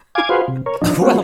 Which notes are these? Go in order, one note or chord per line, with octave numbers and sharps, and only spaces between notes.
F5 G#5 D6 G#6
F4 F#4 G#4 B4 C5 F5
C3
A#4 C#5
F3 D4 D#4
G#3 A#3 B3 C#4 F4 F#4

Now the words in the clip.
well,